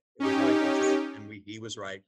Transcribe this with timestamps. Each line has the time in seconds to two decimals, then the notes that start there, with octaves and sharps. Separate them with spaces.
0.20 C#4 D#4 G4